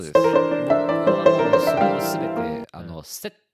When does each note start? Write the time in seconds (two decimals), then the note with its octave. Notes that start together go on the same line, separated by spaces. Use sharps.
0.15 E3 C5
0.24 A#4
0.33 D4 C5
0.51 D4
0.70 D4 E5
0.89 E3 D5
1.07 G3 C5
1.26 E3 C5
1.39 A#4
1.45 D4
1.53 C5
1.63 D4 E5
1.77 G5
1.81 G3 F5
1.99 E3
2.18 E3
2.37 A#3